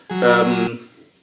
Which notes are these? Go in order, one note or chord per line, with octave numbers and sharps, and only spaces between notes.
F#3 G#4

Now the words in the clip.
Ähm,